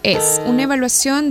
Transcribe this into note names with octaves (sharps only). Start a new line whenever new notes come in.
D#3 A4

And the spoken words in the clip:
es una evaluación